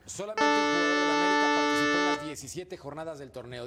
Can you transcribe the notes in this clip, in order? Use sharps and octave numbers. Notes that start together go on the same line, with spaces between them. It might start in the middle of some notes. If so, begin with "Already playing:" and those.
D4 A4